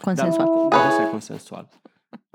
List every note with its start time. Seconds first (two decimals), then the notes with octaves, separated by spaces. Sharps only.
0.23 E4
0.72 E4 G#4 B4 C#5